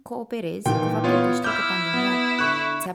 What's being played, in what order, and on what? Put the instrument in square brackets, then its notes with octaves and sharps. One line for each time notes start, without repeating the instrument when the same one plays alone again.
[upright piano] A#2 D#3 E3 [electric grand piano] G5
[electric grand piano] B3 F4 C#5
[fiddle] E4 [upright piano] D6 [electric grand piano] E6 F6 G6
[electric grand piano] B3
[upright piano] D3 [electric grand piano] C#6 F#6